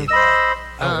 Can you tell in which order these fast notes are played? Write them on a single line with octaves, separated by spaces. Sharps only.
E6 D#5 B5 C5